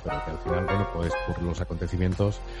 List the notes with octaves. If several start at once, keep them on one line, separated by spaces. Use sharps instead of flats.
D#5 F#5 A#5 E6
F#4 G4 C5
C#5 D5 F5 A#5 C#6
C5 G#5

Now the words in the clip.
pero que al final, bueno, pues por los acontecimientos